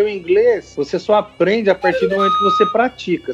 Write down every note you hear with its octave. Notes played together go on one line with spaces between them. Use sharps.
G#5
C5
A#4
D5
D#6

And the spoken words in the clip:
o inglês você só aprende a partir do momento que você pratica.